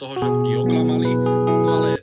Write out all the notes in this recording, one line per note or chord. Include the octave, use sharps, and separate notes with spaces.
F#4
B2 G#4
F#3 B3 E4
B2 B4
G#4
F#3 B3 E4 G#4
B4